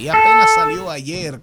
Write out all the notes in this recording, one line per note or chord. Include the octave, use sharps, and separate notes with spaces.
A4